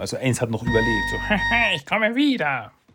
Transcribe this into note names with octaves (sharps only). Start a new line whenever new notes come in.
G1 A#5
A#5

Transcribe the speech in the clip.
Also eins hat noch überlebt. So, ich komme wieder.